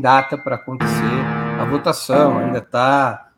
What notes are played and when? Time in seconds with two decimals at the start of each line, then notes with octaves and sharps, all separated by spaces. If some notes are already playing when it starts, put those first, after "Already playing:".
0.19 C7
0.80 E2 A#2 D#3 A3 G6
2.12 E3 F3 G3 C4 D5 F5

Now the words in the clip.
data para acontecer a votação, ainda está,